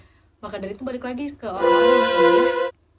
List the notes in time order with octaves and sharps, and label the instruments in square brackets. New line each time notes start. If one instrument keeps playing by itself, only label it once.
[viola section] F4 B4 C5